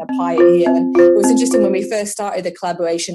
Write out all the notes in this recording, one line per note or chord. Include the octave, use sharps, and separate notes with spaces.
C4
F4 C5
C4
F4 C5
C4
F4 C5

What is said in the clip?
apply it here. And it was interesting when we first started the collaboration.